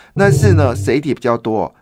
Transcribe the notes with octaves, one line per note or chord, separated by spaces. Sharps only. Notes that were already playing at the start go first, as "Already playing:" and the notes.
D3
A2
C3
G2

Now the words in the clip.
但是呢，谁跌比较多？